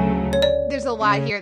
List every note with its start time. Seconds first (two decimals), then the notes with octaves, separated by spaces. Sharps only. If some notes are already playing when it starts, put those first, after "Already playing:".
Already playing: D2 C#3 F#3 A3 G#5
0.33 C#5
0.42 D5
1.00 C#3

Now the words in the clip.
there's a lot here.